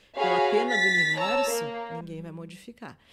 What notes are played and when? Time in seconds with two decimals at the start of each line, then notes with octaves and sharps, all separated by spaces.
0.17 F#4 G#4 C#5 F5 B5
0.69 A6 B6
1.17 C#5 A5 A#5 E6
1.47 A#3